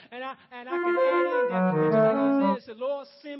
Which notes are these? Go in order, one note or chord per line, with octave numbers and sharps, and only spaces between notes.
F4
F4
C5
F4
B4
F#3
D#3
A3
C#4
G3